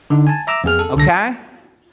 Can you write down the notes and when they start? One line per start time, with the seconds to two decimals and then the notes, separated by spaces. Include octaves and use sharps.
0.10 D3 D#4
0.27 G#5 A5
0.47 E5 A#5 D6 E6
0.64 F2 B3 G#4 F6
0.79 A4
0.95 C2 D3 A4 A#6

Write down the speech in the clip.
Okay?